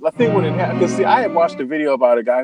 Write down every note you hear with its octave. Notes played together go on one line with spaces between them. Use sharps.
B2 D#3 F3 G3 B3 D#4
G3 A3 C4 D#4 F#4
F#3 D4